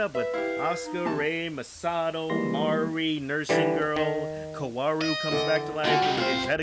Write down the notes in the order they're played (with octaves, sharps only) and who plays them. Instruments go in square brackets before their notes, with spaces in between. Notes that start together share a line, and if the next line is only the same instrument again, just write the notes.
[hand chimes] B4 [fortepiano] E5
[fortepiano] E4 G4 [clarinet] F5
[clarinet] D#4
[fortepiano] E2 C3 A5
[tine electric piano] E3 G3 G#3 A#3 C6 A#6
[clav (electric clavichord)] D3 E3 G3
D#3
[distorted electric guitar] D#5
[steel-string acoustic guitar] E2 D3
[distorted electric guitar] D3 [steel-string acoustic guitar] F4 F#4 G#5
[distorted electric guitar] G3 D#4
[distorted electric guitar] C2 C5 [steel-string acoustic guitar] C4 F4